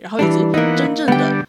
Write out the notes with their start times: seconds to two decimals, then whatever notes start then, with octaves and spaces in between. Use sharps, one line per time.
0.19 E3 G3 D4
0.54 E3 A#3 B3 D#4 F#5
1.08 D3 G3 B3 G5